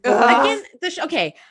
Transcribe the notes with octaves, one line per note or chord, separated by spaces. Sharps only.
G#3
A#3
B3
C#4